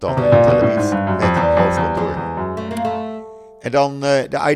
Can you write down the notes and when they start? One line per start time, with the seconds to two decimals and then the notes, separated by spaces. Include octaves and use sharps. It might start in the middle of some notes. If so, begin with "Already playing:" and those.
0.08 C3
0.17 B2 G3
0.32 A#2
0.47 B2
0.62 A2
0.77 G#2
0.92 G2
1.07 F#2
1.22 F2
1.36 E2 G3
1.57 F2
1.77 E2
1.97 F2 G#3
2.17 E2
2.37 F#2
2.57 A3
2.71 A#3
2.85 A3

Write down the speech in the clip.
dan in Tel Aviv met hoofdkantoor. En dan uh, de